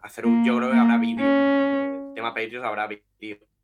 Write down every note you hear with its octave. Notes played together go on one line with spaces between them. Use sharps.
A#3
A#3
C#4